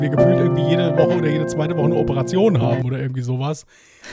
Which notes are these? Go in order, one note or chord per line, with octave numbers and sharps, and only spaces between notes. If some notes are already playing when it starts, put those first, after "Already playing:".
Already playing: C3 F3
C3 F3 D5
A#2 F3 C5
A#2 F3
C3 F3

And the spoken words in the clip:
wir gefühlt irgendwie jede Woche oder jede zweite Woche eine Operation haben oder irgendwie sowas,